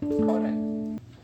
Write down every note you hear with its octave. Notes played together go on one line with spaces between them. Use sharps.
D4
A4
A3